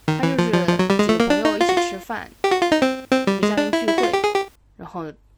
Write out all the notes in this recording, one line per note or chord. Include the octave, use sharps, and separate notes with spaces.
D#3
E3
F3
F3
F3
F#3
G3
G#3
A3
A#3
D4
D#4
F4
F#4
F4
G4
F#4
F4
D#4
C4
C4
G3
G#3
D4
E4
E4
F#4
F4
G4
G#4
G4